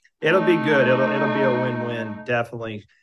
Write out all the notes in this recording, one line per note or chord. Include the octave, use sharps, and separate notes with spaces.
A3 D#4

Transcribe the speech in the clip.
it'll be good. It'll it'll be a win win definitely